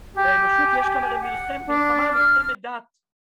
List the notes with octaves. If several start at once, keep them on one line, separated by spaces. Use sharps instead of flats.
G4 G#5
F#5
D4
F6